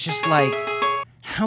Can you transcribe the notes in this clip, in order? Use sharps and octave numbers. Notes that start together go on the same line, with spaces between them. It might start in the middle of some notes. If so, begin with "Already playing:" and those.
G#4
C#5
G#4
E5
G#4
C#5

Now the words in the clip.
just like how